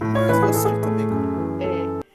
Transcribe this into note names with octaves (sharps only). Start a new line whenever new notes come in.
A2
C#5
E3 B4
G#4
A2 A4
G#4
A3
F#2
E3
F#2 A4